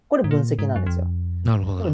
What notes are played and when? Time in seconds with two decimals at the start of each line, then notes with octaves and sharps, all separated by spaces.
0.24 G#2
0.31 A#2
0.59 G#2
0.76 F#2
0.86 F2